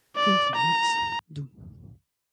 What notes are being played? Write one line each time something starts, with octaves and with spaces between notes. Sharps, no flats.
D5
A#5